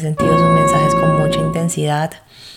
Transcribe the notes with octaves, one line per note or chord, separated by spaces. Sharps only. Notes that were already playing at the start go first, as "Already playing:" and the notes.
A1 B2 F3 C#5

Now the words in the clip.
sentido sus mensajes con mucha intensidad.